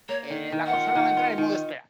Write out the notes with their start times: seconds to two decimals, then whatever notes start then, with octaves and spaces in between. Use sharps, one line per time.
0.08 A#3 C#5
0.30 D#3
0.52 D#3
0.66 F#5
0.73 F4
0.95 D#3
1.17 F4
1.38 D#3